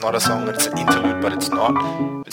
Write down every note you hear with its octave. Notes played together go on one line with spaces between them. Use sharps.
F#3
B2 E6 G6
A3
D4
E2
F#2 D6 F#6
F#2
D3
F#2
F#2 D6
C#3 C#6
B5 D6
E3
C#3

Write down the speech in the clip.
not a song, and it's an interlude, but it's not. But